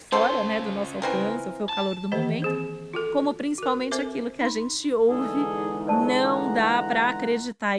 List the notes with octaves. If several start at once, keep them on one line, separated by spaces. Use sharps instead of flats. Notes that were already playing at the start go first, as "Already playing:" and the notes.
C#3 F4 A4 C5
E3 C4 A#4
A5
D#3 E3 A#3 G4 C5 D#5
C4 G#4 C5
F4 F#4 A4
F#4 A#4
C4 A4 C5 E5 D6
D#4 C6
E2 D3 G#3 D4 D#4 G#4 A4
F2 F#3 B4 D5 A5
F4 F#5 A#5 D6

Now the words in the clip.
fora, né, do nosso alcance, ou foi o calor do momento, como principalmente aquilo que a gente ouve não dá para acreditar